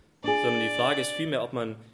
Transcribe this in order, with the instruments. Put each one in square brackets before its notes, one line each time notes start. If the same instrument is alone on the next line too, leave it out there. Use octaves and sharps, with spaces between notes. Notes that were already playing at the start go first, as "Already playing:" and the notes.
[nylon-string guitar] D4 G#4 [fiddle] D5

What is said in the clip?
Sondern die Frage ist vielmehr, ob man